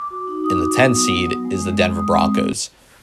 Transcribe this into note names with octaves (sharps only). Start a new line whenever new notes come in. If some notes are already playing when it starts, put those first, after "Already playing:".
Already playing: D6
F#4
D#4
D#4 D#6
F#4
B3 D#6
F#3
F#3
F#3
G#3
G#3
G#3 D#6
G#3
C4
G#3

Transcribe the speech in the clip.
in the 10 seed is the Denver Broncos,